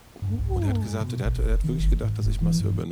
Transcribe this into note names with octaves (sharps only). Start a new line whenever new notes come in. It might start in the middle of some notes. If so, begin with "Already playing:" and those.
G2
C2
G2
B2
A1
F1
D#3
G1
G#2
D#1
E3
G2